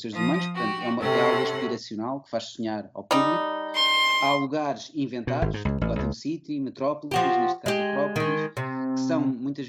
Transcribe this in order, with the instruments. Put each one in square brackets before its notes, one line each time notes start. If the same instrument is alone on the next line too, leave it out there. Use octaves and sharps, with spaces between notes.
[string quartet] F3 D#6
F#4 G4
C3 C4 C#4 A4 F#5 C6
[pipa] G3 D#4
[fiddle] C6
[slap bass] B2
G#1
G#2
C#2
A1
C#2
[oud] F3 F#4 G4
G#3 G4
D#3 G#3
C3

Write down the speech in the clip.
seres humanos, portanto, é, uma, é algo aspiracional que faz sonhar ao público. Há lugares inventados, Gotham City, Metrópolis, neste caso Acrópolis, que são muitas